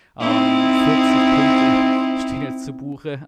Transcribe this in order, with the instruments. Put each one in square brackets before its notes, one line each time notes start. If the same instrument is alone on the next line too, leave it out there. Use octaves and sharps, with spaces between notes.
[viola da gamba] C4 D#4 E4